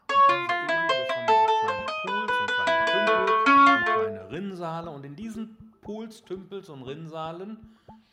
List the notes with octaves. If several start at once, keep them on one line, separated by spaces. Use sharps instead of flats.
C#5
F4
F4
E4
C5
E4
A4
A4
C5
D#5
B4
B4
B4
E4
B4
A3
A3
C#4
F4
A3